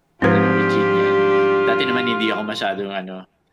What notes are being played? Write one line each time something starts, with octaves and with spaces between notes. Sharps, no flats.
G#2 F3 G3 C4 D4 F4 G4 B4